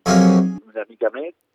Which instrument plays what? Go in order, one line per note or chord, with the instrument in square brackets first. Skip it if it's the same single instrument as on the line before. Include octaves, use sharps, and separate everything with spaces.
[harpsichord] F2 C3 F#3 A#3 C#4 G#4